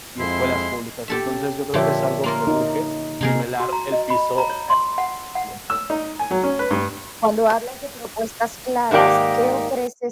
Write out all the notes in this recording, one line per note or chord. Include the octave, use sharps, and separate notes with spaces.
F2 G#3 E4 C6
G4 A4 E5
C#4
A#2 D3 F3 G4 C#5 E5
A#3 F4 A#4
D#4
C3 A#3 D#4 G#4 A#4
F#4
A#5
D#5
B5
A#5
C#5
C6
F#5
F#5
E6
D#4
G#5
F#3
C#4
B4
G2
G#2 D#3 A#3 G4 D5